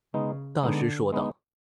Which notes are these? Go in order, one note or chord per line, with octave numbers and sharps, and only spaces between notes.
C#3 G#3 B3 D#4
D3 G#3 B3 D#4
G#3 B3 D#4